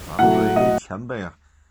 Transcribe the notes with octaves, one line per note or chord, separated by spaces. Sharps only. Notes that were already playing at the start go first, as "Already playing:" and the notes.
A2 F#3 A3 F#5
D#5